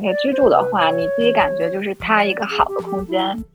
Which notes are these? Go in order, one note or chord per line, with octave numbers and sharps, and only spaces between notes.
D5
C5
B4
C#5
D5
C#5
D5
G#4
G4
G4
E4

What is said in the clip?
这个居住的话，你自己感觉就是它一个好的空间，